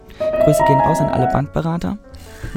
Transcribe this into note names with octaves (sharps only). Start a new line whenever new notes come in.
D#5
D#5
E5
A#5
G#5
E5
F#5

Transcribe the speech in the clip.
Grüße gehen raus an alle Bankberater.